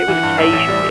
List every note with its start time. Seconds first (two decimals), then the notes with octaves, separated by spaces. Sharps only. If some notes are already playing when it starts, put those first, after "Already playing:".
Already playing: F#5
0.08 E3
0.23 G2
0.38 A1 E5
0.53 A1
0.69 G3